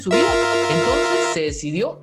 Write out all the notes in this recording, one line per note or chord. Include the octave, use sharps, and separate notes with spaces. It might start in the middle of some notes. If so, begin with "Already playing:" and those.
F4 A#4 E5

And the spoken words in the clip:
su vida. Entonces se decidió